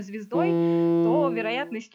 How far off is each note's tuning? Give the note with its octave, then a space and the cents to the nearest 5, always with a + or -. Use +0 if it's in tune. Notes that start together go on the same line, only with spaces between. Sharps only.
E3 +40